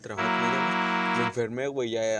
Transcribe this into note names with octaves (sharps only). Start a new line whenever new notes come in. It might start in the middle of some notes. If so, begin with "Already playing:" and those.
F#3 A#3 E4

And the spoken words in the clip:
trabajar con ella, güey. Me enfermé, güey, ya,